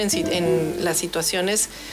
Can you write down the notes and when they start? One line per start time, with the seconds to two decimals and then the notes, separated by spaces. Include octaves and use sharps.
0.13 E4
0.24 C5
0.35 F5
0.45 F#4
0.56 F4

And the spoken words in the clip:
en, en las situaciones